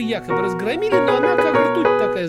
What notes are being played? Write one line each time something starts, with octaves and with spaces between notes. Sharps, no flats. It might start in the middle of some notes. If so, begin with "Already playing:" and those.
Already playing: B2 F#4
B2 F#4 A#4
B2 A#4 C#5
G#4 B4
G#4 B4
G#4 B4
B2 A#4 C#5
G#4 B4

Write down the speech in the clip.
якобы разгромили, но она как ртуть такая,